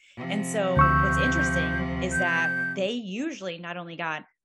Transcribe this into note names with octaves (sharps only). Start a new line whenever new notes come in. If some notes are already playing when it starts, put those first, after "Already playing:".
C3 F3
D2 C#6 E6 G6
G6